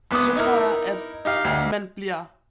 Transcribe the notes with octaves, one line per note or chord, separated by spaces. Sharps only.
G#1 B3 D6 D#6
D#4 E4 A#4
D#4 G4 F5
D2